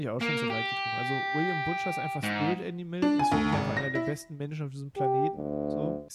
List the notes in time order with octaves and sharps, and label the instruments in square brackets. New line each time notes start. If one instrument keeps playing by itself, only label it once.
[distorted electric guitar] A#3
G4
G#2
[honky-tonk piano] D4
G#5
D2
G#1
A#6
E4
[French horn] G4
D2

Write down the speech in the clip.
ich auch schon so weit getrieben. Also William Butcher ist einfach Spirit Animal, ist für mich einfach einer der besten Menschen auf diesem Planeten. So, ich